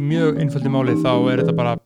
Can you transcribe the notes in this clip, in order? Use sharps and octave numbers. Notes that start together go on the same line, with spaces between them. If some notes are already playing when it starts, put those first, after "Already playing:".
Already playing: E4
A#3 C#4
D#3
A#3 C#4
E3 D#4 G4
G#3 C#4 D#4 G4
E3 G#4 B4